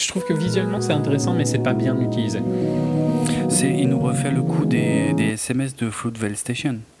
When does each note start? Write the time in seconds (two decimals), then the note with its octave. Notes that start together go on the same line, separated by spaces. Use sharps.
0.17 B4
0.31 G#3 A#4
0.46 A#2
0.54 G#4
0.62 G#3
0.77 A#2 F#4
0.92 A#2 D#4
1.07 A#2 C#4
1.23 A#2 B3
1.39 A#2
1.46 D#4
1.54 A#2 F#4
1.69 G#3 E4
1.80 E4
1.84 A#2 D#4
2.01 A#2 D#4
2.16 A#3
2.31 F#3
2.39 B3
2.47 F#3
2.61 D#3 D#4
2.73 B3
2.78 D#3
2.84 B3
2.93 D#3 D#4
3.08 A#3 B3
3.23 D#3 B3
3.31 A#3
3.39 F#3
3.55 F#3
3.70 D#3
3.85 A#3
4.00 C#3
4.16 C#3
4.31 E3
4.47 E3 C#4
4.62 G#3 B3
4.77 C#3 D#4
4.92 G#3 C#4
5.08 E3